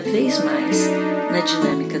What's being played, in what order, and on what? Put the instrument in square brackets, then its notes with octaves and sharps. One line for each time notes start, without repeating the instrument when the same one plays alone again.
[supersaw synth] D4 D#4